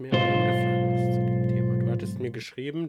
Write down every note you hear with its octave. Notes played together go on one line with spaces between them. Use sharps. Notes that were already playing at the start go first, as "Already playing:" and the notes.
B1 G#2 F4 C5